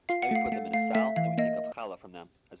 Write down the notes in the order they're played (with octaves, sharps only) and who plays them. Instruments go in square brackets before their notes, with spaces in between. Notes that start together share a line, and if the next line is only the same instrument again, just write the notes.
[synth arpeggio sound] F4 [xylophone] F5
[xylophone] F#5
[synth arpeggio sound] A3 [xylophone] F5
[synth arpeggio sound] A3
[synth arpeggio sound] A3 [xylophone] F5
[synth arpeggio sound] A3 [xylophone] E5
[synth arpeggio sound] E3 [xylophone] F5
[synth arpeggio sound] A#3 [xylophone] D#5